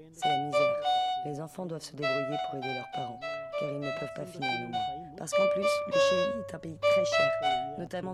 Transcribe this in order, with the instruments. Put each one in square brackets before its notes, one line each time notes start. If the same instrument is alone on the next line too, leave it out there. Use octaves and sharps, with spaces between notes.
[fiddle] F#5
D5
F#5
E5
F#5
G5
F#5
E5
D5
E5
G5
F#5
D5
D5
C#5
D5
E5
F#5